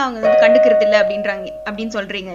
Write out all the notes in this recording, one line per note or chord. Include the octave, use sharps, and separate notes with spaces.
C#5 D#5 F#5